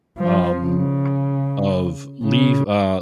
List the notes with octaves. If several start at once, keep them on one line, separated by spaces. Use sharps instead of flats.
F3
C#3
C#3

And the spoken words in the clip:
um, of Lee uh,